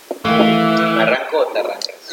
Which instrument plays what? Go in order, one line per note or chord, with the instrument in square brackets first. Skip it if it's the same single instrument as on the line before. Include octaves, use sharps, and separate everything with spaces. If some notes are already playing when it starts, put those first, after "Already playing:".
[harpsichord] D#3 A3 [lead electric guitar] E3 [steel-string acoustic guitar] E4 F5